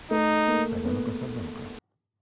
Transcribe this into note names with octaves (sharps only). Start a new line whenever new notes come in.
A3 D#4
A#3
B3